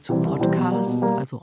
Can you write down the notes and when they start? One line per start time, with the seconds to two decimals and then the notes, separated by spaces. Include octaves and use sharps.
0.09 C3 E3 G3 C4
0.25 C2
0.40 C3 E3 G3 C4
0.55 B2
0.72 G3 A#3
0.87 B2
1.02 G3 A#3